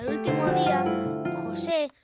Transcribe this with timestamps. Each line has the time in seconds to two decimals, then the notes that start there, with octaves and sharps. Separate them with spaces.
0.07 A3 G4
0.27 D3 C5
0.39 G4
0.46 F3 F#4
0.66 G2 F4
0.86 A3 E4
1.05 D3
1.25 F3 F4
1.45 G2